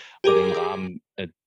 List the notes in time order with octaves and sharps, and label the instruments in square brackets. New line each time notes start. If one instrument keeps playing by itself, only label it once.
[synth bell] G4 G#4 A#4 D6